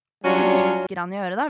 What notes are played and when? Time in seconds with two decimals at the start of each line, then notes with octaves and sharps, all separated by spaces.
0.25 F#3 G3 C#4 D4 F4